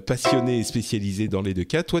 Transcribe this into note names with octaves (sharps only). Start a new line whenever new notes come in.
E4 F#4 C5 E5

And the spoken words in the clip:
passionné et spécialisé dans les deux cas, toi